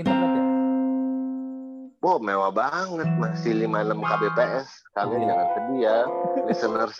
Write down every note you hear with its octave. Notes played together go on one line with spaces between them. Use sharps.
C4 C5 F5 A#5
E3 F#3 E7
G#5 C6 C#6 D#6 F6 G6
G3 F4 F5 A5
F#5 G5 A5 A#5
B4 F#5
A3 B3 C#4 D5
F3
E4 G4 C5